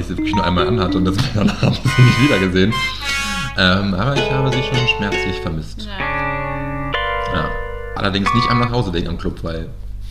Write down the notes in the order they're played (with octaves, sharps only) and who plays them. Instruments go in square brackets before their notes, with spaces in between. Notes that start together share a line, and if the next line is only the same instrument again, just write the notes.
[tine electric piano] D#4
A#5
F#4
D4
[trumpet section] C4 B4 D#5 F#5 C6
A#3 C5 C6
C#4
[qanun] G#3 A4 B4 E5
B4 C#5 D5
A4 F#5 A#5 C6
F#4 C#5
[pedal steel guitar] C#3 C#4 D4
A#4 B4 D5 F5 C6
B3 C#6 D6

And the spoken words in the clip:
ich sie wirklich nur einmal anhatte und deswegen habe ich sie nicht wiedergesehen. Ähm, aber ich habe sie schon schmerzlich vermisst. Ja. Ja. Allerdings nicht am Nachhauseweg am Club, weil